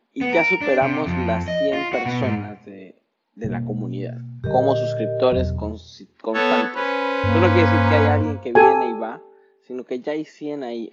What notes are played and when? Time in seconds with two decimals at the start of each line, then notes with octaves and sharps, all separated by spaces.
0.21 B3
0.33 A#4
0.61 D4
0.82 C3
1.06 F2
1.48 D#5
1.73 F4
1.93 F#4
2.06 B2
2.23 G#2
3.44 B2 G3 A#3
4.44 A#2 D3 G3 G4 A#4 D#5
5.32 E2 B2 F#3
6.34 B3 A4 C#5
6.75 C#4 B4 C5 B5
7.24 G2 A#3
8.55 G4 A4 G#5